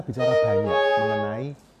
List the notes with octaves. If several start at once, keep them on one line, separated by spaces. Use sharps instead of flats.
A#4 D#5
G#4 C#5